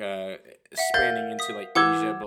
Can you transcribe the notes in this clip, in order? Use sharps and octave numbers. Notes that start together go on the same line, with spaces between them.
E5 F#5
A#4 F5 G6 A6
D#6 B6
E3 F#5 D6 E6 G#6 G7